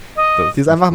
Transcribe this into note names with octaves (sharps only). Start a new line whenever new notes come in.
D#5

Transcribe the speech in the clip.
Das Die ist einfach cool.